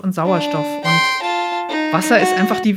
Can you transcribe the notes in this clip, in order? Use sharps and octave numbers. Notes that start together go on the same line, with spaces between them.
D4
G5 C6
F4 A5
D#4
F#4